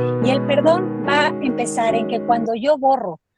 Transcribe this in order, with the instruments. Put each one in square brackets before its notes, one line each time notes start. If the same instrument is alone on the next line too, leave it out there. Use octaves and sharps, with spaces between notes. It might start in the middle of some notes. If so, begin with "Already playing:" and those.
Already playing: [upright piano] B2 B3 [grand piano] D#3
[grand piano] G#3 C#4 F#4
D#3
G#3 C#4 F#4
D#3
G#3 C#4 F#4
D#3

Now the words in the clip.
Y el perdón va a empezar en que cuando yo borro